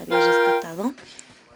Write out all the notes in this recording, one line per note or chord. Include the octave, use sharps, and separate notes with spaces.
F4 A#4 G5